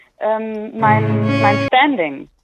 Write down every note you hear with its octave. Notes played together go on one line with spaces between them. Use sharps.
A2 C#3
C#4